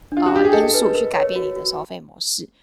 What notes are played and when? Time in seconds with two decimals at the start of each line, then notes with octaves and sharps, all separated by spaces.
0.12 D4 F4
0.26 F#4
0.33 D4 G4
0.45 G#4
0.53 A4 D#5
0.74 B4
0.95 A#4
1.15 C#5
1.36 F#4
1.56 F#4